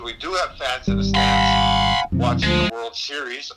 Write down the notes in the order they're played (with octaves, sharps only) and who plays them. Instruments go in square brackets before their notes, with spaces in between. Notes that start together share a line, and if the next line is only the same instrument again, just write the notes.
[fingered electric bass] G#1 G3
[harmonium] F5 F#5 G#5 [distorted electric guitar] B5 C6
[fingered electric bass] F#2 C3 E3
[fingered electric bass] D2 [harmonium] F3 [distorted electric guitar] G#3